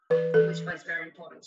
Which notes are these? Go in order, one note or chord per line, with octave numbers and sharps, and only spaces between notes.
E3 B4
E3 A4